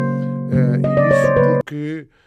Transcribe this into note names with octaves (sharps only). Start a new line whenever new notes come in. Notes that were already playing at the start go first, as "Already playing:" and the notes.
Already playing: C#3 F#3 A#3 C5
C#3 F#3 A#3
D#5
D5
C#5
C5
C#3 F#3 A#3 B4